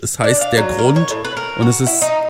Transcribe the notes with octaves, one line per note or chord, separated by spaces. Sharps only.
D4
F5
F#3
A#4
C#5
A2
B4
A#4
F#4
E4
D#4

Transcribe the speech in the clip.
Es heißt Der Grund und es ist